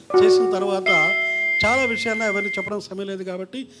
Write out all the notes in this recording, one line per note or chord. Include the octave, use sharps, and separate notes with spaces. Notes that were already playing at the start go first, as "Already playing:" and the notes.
F#4 D5
E5 C7 G7